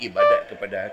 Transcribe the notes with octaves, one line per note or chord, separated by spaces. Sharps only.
D5